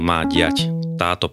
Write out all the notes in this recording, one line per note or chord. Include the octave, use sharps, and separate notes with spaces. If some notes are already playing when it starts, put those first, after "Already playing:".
C#4
D4
C#4
E3